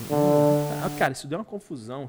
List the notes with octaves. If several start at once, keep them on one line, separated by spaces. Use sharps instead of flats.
D3